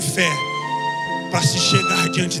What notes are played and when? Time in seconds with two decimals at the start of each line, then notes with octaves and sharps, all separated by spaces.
0.22 C6
0.66 A#5
1.60 E6